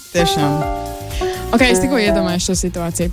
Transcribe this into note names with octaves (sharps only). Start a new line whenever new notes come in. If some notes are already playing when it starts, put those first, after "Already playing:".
G4
D4
F5
F#4
F#3
E3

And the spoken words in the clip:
Tiešām. Ok, es tikko iedomājos šo situāciju.